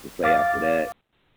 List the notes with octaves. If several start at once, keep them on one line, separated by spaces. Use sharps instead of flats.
F5 D6 A6